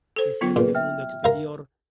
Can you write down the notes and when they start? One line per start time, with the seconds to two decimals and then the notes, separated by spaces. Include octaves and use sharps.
0.16 A4 C5
0.41 F#3 B3 F4
0.56 A#2 G#4 B4
0.75 E5 G5 F6
1.24 A#4 F5